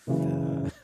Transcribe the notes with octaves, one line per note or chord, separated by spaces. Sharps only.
F#1 F#2 C#3 E3